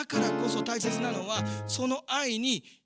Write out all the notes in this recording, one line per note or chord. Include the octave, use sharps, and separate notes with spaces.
C#3 G#3 A3 C#4 D4 F4
C#3 F3 A3 A#3 C4 D#5
G#2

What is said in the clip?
だからこそ大切なのは、その愛に